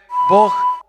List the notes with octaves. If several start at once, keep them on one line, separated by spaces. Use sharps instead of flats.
B5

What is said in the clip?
Boh